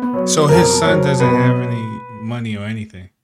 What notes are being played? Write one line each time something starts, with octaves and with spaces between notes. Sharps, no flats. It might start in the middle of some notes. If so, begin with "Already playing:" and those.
Already playing: B3
F#3
F2 A#4
F#3
B2 B4